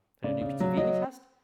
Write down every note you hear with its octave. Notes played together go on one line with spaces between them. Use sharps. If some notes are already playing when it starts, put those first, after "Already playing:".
C#3 D5
C#3
F#3
F#3 D#5